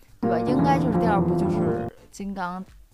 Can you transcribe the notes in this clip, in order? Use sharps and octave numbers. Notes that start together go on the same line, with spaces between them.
A#2 A#3
D2 D3
E2 E3
E3
F2 F3
E2 E3
E2 E3
F2 F3
G2 G3
A2 A3
A#2 A#3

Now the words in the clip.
对吧？应该就是第二部就是金刚